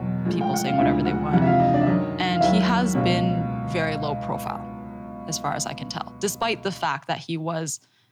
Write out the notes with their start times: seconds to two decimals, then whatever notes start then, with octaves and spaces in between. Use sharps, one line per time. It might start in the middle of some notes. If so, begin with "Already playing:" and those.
Already playing: E2 B2 F#3
0.25 A2 F3 G#3
0.41 G5
0.54 F#5
0.67 F5
0.78 D2 C#3 F3 G#3 E4 E5
1.05 F#4 F#5
1.33 F2 C3 E3 G#3 F#4 F#5
1.42 E5
1.46 F4 F5
1.60 D#4 D#5
1.73 D4 D5
1.81 E5
1.87 F#2 D#3 F#3 D#4 D#5
2.33 F5
2.41 D#2 D#3 F#3 E4 E5
2.94 C#2 B2 F#3